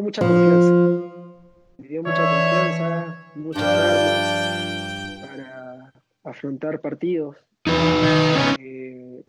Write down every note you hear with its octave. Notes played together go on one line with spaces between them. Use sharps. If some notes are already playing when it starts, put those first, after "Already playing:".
F3
E3 D4 C#5 E5
G2 F3 D4 G5
E2 D#4 B4
D#3
C#2 B3 C#4